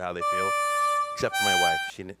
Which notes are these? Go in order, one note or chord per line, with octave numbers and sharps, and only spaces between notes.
D5
G5